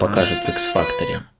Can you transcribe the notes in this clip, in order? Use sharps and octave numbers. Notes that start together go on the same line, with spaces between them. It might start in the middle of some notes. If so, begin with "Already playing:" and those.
F4
F4
B4